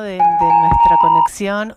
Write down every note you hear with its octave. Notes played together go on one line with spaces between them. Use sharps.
G#5
A#5
G#5
A#5
B5